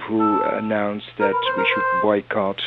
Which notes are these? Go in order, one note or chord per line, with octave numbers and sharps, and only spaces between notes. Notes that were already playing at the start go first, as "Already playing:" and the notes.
A4
A#4
B4
C5
A#4
C5